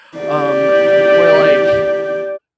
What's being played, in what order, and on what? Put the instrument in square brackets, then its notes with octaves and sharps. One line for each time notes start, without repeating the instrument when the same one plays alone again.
[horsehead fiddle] G4 D5